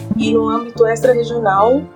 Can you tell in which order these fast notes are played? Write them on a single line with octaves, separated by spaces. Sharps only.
G#3 A3 C#4 D4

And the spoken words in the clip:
E no âmbito extra-regional,